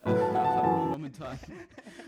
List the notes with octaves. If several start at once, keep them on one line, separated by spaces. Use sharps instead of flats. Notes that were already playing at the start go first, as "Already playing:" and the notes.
A2 F#3 B4
A5
F#5
A5
F#5
F#2 E3 A5